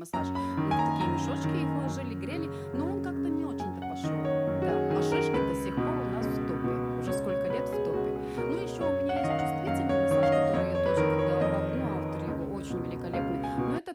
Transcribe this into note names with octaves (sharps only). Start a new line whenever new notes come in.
F#2 A#5
B5
D#3
G#5
A#5
F#2 A#5
D#3
F#2
C#3
F#2
C#3
F#2 G#5
F#5
D#3 D#5
C#5
F#2
F#4
G#4
D#3 G#4
A#4
C#2 B4
B2
C#2
B2
C#2 C#5
C#5
B2 B4
G#4
C#2 F#4
G#4
B2 A#4
F#2 C#5
F#5
F5
D#3 D#5
F5
F#5
F#2 F5
C#5
D#3 C#5
F5
D#5
F2 C#5
C#5
B4
D#3 A#4
C#5
F2 D#5
D#3
C#2
B2
C#2 F5
G#5
B2